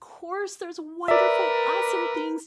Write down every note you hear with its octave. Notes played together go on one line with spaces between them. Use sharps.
A#4 B4 D5 E5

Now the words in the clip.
course, there's wonderful, awesome things